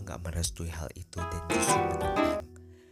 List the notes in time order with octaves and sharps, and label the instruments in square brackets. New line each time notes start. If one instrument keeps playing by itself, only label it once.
[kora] E4 G#4
[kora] F3 A#3 C4 [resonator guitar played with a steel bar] G#3 E4 C5
[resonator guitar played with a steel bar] D#3 B3 F#4 [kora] G3 G4
[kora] D4 G4
[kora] G#3 G#4 [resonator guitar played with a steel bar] C4 D4 E4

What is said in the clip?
nggak merestui hal itu dan justru menentang.